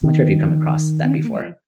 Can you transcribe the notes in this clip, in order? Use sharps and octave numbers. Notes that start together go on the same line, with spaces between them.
D#3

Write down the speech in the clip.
I'm not sure if you've come across that mm-hmm. before.